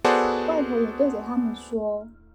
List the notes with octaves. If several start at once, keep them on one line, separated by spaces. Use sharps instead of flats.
B3 F#4 G#4 A4 C5 D5